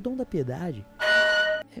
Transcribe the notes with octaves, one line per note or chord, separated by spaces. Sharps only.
D#5 F#6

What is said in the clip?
dom da piedade é